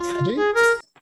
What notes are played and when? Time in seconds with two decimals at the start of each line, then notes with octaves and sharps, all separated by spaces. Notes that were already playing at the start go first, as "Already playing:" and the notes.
Already playing: F4
0.36 G#4
0.54 A#4